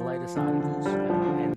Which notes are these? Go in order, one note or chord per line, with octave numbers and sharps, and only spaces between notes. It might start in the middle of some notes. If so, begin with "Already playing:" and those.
Already playing: F3
D3
D3
G3
F3
D3